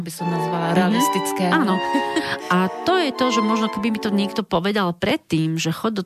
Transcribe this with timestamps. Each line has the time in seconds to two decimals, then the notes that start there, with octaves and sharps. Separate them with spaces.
0.19 A#3 D4 F#4 A4 A5
0.93 D4 G4 B5
1.68 C#4 F4 G#4 A#5
2.43 A#3 D#4 F#4 A4
3.17 B3 E4 A4 C6
3.92 A3 C#4 F#4 A4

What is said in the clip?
by som nazvala realistické. Mm-hmm. Áno. A to je to, že možno keby mi to niekto povedal predtým, že chod do